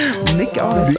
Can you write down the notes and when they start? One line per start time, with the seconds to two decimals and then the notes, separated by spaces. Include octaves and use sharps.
0.11 G3
0.52 F3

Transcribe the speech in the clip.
Mycket av det.